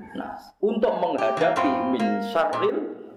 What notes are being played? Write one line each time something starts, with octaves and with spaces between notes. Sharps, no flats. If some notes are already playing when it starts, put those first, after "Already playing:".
G4
E3 A#3
F#2 A2 C4 F4
A#3
A#2